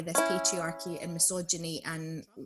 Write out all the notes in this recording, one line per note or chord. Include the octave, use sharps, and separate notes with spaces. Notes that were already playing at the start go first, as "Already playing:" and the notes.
C#4 E4